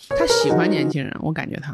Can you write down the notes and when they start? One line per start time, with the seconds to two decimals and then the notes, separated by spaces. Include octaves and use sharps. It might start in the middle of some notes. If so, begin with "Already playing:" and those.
0.11 C#5
0.20 B4
0.30 A#4
0.40 G#4
0.50 F3 D#4 F#4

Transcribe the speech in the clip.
他喜欢年轻人，我感觉他。